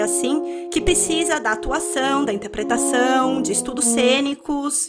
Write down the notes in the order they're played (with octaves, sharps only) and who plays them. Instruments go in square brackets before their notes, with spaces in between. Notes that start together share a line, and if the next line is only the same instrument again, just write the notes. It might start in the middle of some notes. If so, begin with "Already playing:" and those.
Already playing: [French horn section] C#4 F4
A#2 F#3 F4 G#4
F4 G#4
F4 G#4
F#2 F3 G#3
C#4 F4
F2 F3 G#3 B3 D#4
B3
A#3